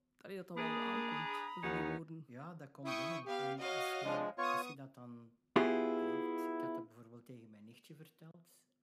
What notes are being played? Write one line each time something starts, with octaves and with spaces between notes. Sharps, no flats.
A#3 D4 G#4 A#5 B5 D#6
D#2 C#4 D#4 F#5
E4 G5 C#6 D#6
B3 G4 F5
F#4 C#5 D#5 F5
F3 G#3 D4
B3 F4 C#5 C#6 D#6
B3 E4 F4 G4 G#4